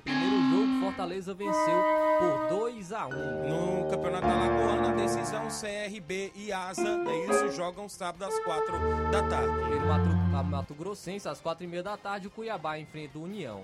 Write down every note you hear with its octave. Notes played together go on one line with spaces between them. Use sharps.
C4 G#5
D#4 B5
D#2 F#6
D2 A#2 F5
F4
B4
C#4 G#4 C#5 G5
A4
D#2
F#2 F3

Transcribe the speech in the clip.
Primeiro jogo, Fortaleza venceu por 2 a 1 No Campeonato Alagoano, a decisão CRB e Asa, não é isso? Jogam sábado às 4 da tarde. Pelo Mato, Mato Grossense, às 4 e meia da tarde, o Cuiabá enfrenta o União.